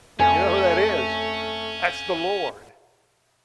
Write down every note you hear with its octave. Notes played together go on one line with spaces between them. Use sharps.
F2 A3 C#4 G#5